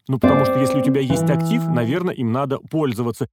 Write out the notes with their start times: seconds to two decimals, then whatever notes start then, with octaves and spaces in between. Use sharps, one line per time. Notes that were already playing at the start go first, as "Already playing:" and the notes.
0.23 C4 D5
1.10 E3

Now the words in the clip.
Ну, потому что если у тебя есть актив, наверное, им надо пользоваться.